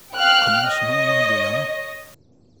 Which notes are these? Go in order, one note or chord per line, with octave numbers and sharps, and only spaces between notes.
F5 G5 F6 F#6
C#5 D#5